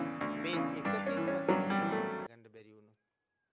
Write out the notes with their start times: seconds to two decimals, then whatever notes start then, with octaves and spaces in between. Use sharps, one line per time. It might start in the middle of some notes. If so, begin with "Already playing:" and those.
Already playing: D2 C#3 E3
0.21 D2
0.53 C#3 E3
0.85 G2 D4
1.06 C#4
1.17 E3
1.28 C#4
1.49 G2 F#3
1.70 G3
1.81 E3
1.92 A3